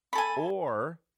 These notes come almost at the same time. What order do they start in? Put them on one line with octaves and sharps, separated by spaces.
B5 A4 G#5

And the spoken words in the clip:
or